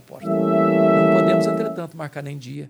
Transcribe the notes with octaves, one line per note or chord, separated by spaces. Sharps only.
E3 G3 A3 A#3 C#4 E5